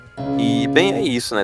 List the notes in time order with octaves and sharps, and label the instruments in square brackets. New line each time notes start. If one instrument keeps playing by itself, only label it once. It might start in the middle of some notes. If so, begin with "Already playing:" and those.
[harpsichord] C#2